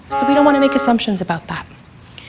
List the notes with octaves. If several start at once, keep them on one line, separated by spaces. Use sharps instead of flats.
C#4 G#4